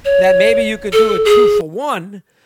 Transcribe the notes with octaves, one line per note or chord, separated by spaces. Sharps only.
C#5
A4
G#4